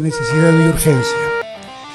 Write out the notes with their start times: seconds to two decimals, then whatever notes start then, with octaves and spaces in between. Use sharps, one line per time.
0.12 A#4
0.78 A#4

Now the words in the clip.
necesidad y urgencia.